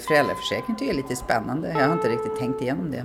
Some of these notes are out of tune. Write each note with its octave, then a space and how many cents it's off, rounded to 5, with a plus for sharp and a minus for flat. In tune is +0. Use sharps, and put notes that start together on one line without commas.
C6 -45
A4 -15